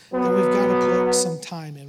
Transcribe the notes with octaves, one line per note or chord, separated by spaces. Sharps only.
F#3 B3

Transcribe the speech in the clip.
then we've got to put some time in.